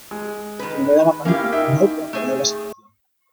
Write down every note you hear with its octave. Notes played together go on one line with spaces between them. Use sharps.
G#3
D#3 B4
A#3 C#4 E4 G4 F5
D#4 E5 G5
A3 G#4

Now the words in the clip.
Y me daba pánico no controlar la situación.